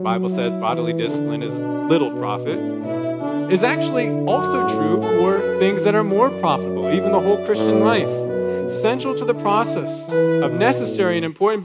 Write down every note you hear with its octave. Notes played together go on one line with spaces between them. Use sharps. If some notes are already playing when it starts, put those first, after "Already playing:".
Already playing: F#3
E4
E3
D3 D4
B2 D4
B2
A2 D4
B2 E4
D3 D4
D3 E4
D3
F#2 F#4
A2
F#2 A4
F#2 B4
E3
F#2 D5
F#2
E5
D5
A2 D5
B2
F#2 B4
B2
D3 A4
E4
E3 B4
B2
A2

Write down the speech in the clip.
Bible says bodily discipline is little profit, is actually also true for things that are more profitable, even the whole Christian life. Central to the process of necessary and important